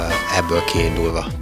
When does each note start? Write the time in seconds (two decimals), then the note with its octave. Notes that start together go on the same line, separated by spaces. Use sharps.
0.10 D5 B5 C#6
0.55 G#4 A4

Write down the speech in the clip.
ebből kiindulva